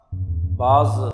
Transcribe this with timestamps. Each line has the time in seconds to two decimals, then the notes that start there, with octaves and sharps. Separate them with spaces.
0.12 F#2
0.28 E2
0.44 F#2
0.59 G2
0.68 A2
0.75 G#2